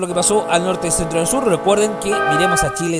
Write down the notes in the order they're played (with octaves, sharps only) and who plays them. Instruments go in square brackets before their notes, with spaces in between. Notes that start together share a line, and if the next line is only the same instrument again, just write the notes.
[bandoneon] C#3 E3 A3
[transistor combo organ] G4 D#5 G5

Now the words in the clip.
lo que pasó al norte, centro y sur. Recuerden que miremos a Chile